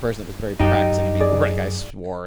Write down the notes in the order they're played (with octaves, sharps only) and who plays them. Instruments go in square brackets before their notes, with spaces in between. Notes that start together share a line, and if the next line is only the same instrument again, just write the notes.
[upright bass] F#2 [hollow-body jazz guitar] D#4 G4
[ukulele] G#4 D5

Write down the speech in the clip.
person that was very practicing. I mean, Right. the guy swore